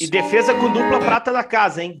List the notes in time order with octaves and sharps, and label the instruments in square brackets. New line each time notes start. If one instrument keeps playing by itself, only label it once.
[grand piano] D4 [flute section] G#5 A#5
[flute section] B4 A#5
[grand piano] G#2 B3
[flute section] D#4 G#4 C#5
[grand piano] E3 G3 C#4 [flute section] G5